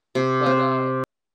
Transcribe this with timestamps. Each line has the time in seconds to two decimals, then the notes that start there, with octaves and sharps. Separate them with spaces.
0.15 C3
0.46 C4